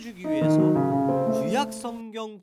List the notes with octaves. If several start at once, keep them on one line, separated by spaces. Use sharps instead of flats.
D#4
D#3
F#3
C#3
C#3
C4
A3